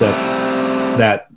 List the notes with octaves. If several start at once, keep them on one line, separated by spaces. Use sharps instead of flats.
G3 A3 C4